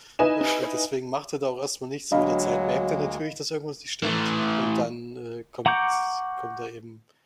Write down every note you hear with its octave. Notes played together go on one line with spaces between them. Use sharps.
D#4 E4 B4 D#5 G#5 E7
D2 F#3 G#3 A#3 D4 D#5 F5 B5
E3 A3
F#5 A#5 C#6 D6 G6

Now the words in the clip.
Äh, und deswegen macht er da auch erstmal nichts. Und mit der Zeit merkt er natürlich, dass irgendwas nicht stimmt. Und dann äh, kommt, kommt da eben